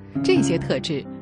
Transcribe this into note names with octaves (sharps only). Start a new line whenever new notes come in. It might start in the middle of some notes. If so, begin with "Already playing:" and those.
C#3
C#2
C#2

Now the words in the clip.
这些特质